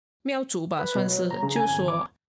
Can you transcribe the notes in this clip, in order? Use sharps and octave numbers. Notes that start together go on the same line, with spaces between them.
B4
B2
F#3
A#5
C#3
G#5
G#1
D6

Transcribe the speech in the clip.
庙主吧，算是就说